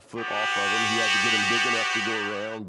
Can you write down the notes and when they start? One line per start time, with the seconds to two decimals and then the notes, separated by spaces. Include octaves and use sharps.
0.17 B3 F#4 G4